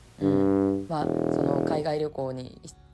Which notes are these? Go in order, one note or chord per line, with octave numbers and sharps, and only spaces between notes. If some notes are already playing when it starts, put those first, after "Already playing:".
G2
E1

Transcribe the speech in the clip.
うん、まあその海外旅行に